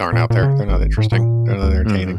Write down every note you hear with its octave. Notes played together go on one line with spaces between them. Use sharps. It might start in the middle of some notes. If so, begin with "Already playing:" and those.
A#2
A#2
C#3
G#1
A2
A#2
D2